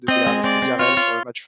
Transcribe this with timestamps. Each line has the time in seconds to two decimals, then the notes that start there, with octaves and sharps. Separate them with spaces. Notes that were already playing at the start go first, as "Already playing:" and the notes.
0.08 C4 D#5
0.27 G#3
0.44 C4 D5
0.62 C4
0.79 F4 C#5
0.97 F4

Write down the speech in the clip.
de Villarreal, sur le match